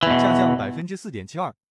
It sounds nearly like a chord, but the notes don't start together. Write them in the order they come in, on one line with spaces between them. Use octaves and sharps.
E3 E2 B2